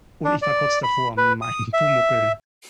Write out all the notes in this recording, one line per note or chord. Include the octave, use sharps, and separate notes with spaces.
D4
D5
B5
B4
D#6
E5